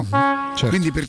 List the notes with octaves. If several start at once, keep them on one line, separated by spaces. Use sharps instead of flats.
C#4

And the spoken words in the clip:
Uh-huh, certo. quindi per